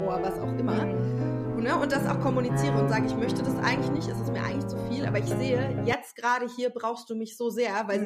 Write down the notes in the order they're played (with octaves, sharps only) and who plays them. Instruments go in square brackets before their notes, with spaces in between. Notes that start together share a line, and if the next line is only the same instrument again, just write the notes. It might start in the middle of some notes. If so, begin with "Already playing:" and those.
Already playing: [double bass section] E3
[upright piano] F4 A4
[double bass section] A#2 [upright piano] C4
[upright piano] F4 A4
[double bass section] B2 [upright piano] A3
[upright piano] C4 D#4
[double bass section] B2 [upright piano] A3
[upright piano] C4 D#4
[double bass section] C3 [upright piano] E3
[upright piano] G3 C4
[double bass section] C#3 [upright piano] E3
[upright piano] G3 C4
[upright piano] A2 [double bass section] C3
[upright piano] E3 G3
A2
E3 G3
[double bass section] A#2 [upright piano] G3
[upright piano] A#3 C#4
[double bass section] A2 [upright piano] G3
[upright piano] A#3 C#4
[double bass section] A#2 [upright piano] C#3
[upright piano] F3 G#3
[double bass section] A2 [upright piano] C#3
[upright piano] G#3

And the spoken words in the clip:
Ohr, was auch immer ne, und das mhm. auch kommuniziere und sage, ich möchte das eigentlich nicht, es ist mir eigentlich zu viel, aber ich sehe, jetzt gerade hier brauchst du mich so sehr, weil mhm.